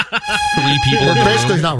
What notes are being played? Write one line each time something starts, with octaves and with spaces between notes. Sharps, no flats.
G#5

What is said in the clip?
three people in It the basically is room.